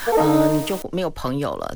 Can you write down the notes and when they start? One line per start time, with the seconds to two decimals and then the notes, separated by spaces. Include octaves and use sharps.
0.07 A#3
0.12 A4
0.17 D#4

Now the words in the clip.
呃，你就没有朋友了。